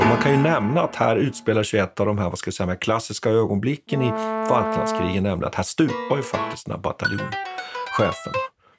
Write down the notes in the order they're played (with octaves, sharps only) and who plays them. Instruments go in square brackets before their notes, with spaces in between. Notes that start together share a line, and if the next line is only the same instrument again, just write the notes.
[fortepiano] D#2 A#2 G#3 A3 B3
[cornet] A3
[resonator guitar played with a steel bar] A#3 B4
A#2 G#3 A3 E4
[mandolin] F#6
C4
G4
F#4
F#5
B4
G5
C#5
E5
C5